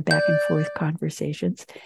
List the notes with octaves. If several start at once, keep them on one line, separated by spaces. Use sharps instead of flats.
D5 G6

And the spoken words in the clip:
back and forth conversations